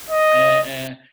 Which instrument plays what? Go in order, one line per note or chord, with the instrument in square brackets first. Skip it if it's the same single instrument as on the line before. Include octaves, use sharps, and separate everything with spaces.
[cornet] D#5